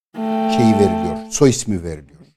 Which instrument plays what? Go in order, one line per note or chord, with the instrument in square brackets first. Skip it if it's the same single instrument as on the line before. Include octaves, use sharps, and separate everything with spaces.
[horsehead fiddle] A3 G5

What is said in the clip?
şeyi veriliyor, soy ismi veriliyor.